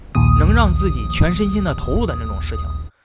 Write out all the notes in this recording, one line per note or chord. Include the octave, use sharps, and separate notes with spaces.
A#1 D#2 D#6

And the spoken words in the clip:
能让自己全身心的投入的那种事情，